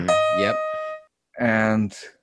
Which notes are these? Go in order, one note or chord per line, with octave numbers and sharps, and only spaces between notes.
D#5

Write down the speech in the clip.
Mm-hmm. Yep. And